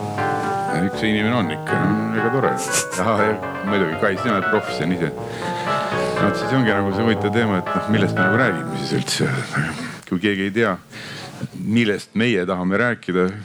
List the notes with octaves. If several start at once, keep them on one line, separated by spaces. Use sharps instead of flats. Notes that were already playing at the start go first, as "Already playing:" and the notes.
Already playing: G#2
D3 F4 G4
G3
B3
D2
G#2
D#3
A1 F#4 G#4
A1
G3 F#4 G#4
C4 G4 A4
D#4 B4 C#5
A#2 A#4 C5
F#2 A4 B4
C#3 C5 D5
C5 D5
F3 D5 E5
G1 D#5 F5
A#2 D5 E5
D5 E5
F#3 E5 F#5
D#5 F5
B1 D#5 F5
B1
A#2
F3
G#3 D5 E5
B1 C#5 D#5
E3 C5 D5
G#3
G2
G2
G#2
F3
G#3 D5 E5
A1
C#3 E5 F#5
E3
G3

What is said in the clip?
üks inimene on ikka, no väga tore. ja, muidugi Kai, sina oled proff, see on ise. noh, siis ongi nagu see huvitav teema, et noh, millest me nagu räägime siis üldse. kui keegi ei tea, millest meie tahame rääkida,